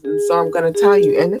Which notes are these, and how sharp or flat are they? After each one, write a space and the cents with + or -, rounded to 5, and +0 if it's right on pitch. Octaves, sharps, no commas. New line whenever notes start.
G#4 -25
G#4 -35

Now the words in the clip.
and so I'm gonna tell you in a